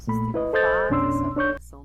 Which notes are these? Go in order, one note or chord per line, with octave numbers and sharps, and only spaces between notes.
A#2 A3 B5
E4 B4 D#5
A4 C5 D#5 G6 A6
F2 B2 C#4 D4 C6 E6
D4 C#5 C#6 G6